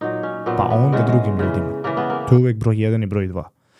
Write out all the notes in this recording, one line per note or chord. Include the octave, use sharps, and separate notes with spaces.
A#2 F#3 D#4
C#4
A#2 F#3 B3
B3
C#3 E3 G#3
G#3
C#3 E3
C#3 E3 A#3
B3
A#3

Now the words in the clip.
pa onda drugim ljudima. To je uvek broj jedan i broj dva.